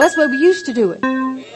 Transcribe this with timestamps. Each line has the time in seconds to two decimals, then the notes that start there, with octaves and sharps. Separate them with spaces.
0.01 G#6
1.03 C4